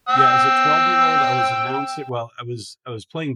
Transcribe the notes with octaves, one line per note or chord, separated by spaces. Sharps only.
G5 E6